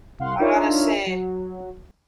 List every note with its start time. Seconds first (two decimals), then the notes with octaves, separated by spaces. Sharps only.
0.19 C2 F5 F#5 C6
0.39 D4 D#4 F4 A#4 C#5 E5
1.06 F#3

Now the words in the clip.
I gotta say,